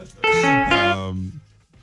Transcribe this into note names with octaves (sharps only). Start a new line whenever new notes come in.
A4
C#4
F4